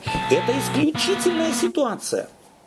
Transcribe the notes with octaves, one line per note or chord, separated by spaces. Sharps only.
B1 A5
A#3 B3